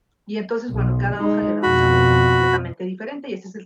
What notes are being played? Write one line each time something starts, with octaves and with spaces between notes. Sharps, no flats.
B1
G#3 D#4
F2 B2 F#4 B5